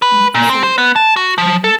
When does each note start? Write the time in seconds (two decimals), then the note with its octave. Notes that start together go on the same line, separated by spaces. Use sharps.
0.02 B4
0.35 A#2
0.49 C4
0.63 C5
0.78 B3
0.96 A5
1.16 F#4
1.38 F3
1.64 A4